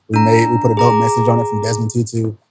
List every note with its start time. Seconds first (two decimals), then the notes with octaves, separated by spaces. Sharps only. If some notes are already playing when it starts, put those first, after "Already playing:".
0.14 D4 A#5
0.77 G#4 A#5 D6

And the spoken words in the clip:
We made, we put a dope message on it from Desmond Tutu,